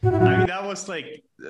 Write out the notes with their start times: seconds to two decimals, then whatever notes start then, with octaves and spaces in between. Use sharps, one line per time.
0.03 A2 F#4
0.12 E4
0.20 F#3 C#4 F#4